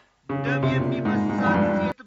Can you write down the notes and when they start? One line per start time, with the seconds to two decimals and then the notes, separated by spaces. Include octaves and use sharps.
0.29 C#3
0.46 C#3
0.63 C3
0.79 A#2
1.05 G#2
1.29 G#2
1.39 G2
1.46 F2
1.54 G2